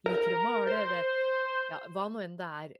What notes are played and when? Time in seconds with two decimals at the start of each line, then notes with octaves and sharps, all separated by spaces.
0.06 A#4
0.67 C5